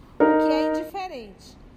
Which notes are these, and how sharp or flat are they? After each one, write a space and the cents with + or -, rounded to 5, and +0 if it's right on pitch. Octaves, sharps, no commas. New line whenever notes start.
D#4 +0 A#4 +0